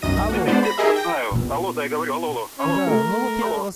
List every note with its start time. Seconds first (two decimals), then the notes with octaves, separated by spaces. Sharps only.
0.02 B1 F#2 D#3 D#5 A#6 D#7
0.29 A#3 F#4
0.47 G#3 B3 D4 C5 D5
0.63 B5 A#6
0.78 D#4 G4 G#4 A#4 D#5 E5
0.96 G5 A#6
1.31 A#2 B3
2.59 C#4 C#5
2.87 A3 A#4